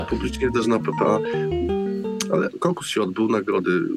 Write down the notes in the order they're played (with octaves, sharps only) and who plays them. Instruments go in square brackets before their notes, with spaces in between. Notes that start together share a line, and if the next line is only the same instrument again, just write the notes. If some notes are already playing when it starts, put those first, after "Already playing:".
Already playing: [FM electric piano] A#5
C2
A3
A2
A#3
D#3
A#5
A#3 A5
A#4
A#3 A4
A#4
D#3 G4
D#2 F4
G3 G4
A#3
G3 A4
G3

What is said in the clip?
jak publicznie też na PPA, ale konkurs się odbył, nagrody